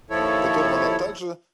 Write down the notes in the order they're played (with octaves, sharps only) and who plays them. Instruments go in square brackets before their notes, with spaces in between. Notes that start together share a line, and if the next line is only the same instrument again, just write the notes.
[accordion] D#2 F3 E4 A4 C#5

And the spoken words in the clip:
в котором она также,